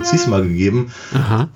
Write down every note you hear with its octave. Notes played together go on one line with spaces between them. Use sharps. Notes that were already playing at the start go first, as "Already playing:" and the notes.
Already playing: F4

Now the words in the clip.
Ziesma gegeben, Aha.